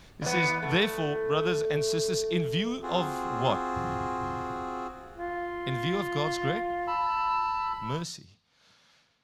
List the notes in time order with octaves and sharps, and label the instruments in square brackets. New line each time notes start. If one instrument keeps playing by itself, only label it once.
[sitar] D#2 E3 B3
A3
[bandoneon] C4 F4 F#4 G#4
[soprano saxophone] F4
[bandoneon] A5 B5 E6